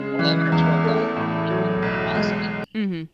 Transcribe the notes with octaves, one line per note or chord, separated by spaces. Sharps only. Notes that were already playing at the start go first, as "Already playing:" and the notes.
Already playing: C#3 G#3
E3
E2
A3
A2
F#3
B1
G#3